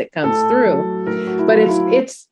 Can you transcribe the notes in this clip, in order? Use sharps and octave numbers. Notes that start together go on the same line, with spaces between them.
A2 A4
F#3
A2 A#4
F#4
E4
F#3 F4
E4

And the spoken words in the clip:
it comes through. But it's it's